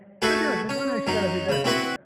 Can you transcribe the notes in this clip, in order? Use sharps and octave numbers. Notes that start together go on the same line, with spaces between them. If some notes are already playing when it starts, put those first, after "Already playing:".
A3 F#4 G#4 A4 B4
C#4
F#2 F#3 D#4
C#3 B5
C4 E4 F#4 B4 F#5 B5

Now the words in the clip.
مجازا ولا إشكال في ذلك